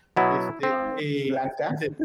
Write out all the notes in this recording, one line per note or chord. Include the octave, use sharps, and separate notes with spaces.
B2 F#3 B3 E4
C4